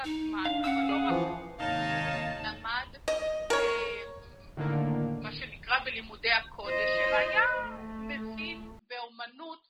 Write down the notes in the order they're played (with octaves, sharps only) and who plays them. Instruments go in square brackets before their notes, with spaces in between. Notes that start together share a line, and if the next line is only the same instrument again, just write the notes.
[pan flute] D#4
[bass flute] D4 [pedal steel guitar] F5
[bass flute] C#4 [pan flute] F5 [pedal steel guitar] F#5 E6
[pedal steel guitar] G#4 F#5
[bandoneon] E3 F3
[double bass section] D#2 G#2 C3 [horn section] D#4 [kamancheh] C#5 F5 [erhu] A5
[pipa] D#5
A#4 C#5
[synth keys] A2 D3 D#3 A#3
[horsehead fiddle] C5 D#5
A3